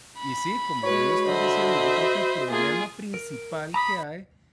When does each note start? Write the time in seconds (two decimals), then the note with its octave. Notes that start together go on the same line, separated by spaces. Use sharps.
0.19 B5
0.83 G#3 F#4 B4 C#5
1.26 D3 C5 D#5 E5
2.50 A#3 F4 G#4 G#5
3.14 A#4
3.74 A#5 B5 D6 D#6